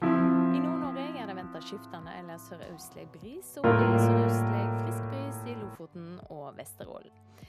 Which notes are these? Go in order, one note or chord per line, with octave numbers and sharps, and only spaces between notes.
F3 C4 E4
A2 G3 A#3 F4 A#4